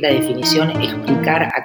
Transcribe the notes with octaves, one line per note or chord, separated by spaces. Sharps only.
A2 D#4
E3 D#4
A2 D4
E3 A#3